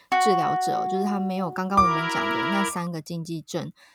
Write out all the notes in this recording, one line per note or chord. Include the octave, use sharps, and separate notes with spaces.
F#4
E4 A#4 D6